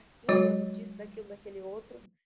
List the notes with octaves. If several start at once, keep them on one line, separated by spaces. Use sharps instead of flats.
F#3 G#3 F#4 C#5